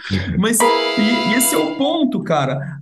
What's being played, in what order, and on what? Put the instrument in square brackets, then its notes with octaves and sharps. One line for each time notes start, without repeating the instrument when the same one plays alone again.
[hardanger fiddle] E4 B4 [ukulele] G#4 A#4 [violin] F5 [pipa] B5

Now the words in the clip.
Uhum. Mas e, e, esse é o ponto, cara.